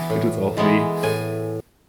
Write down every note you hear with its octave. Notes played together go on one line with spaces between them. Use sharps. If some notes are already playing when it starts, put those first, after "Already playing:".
Already playing: E3 B3 E4
A2
E3 G#3 B3 E4
A2 G#5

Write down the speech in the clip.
mir tut's auch weh.